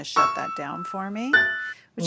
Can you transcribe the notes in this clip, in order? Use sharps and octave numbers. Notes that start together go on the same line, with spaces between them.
C#6 E6
F#6 A6